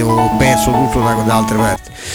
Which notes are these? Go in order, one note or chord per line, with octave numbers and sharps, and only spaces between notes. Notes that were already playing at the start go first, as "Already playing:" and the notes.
Already playing: D#4
B5
F#5 A5
A2
E5 G#5
A3 F#5 A5
G#5 B5
A2
A5 C#6
C#4 G#5 B5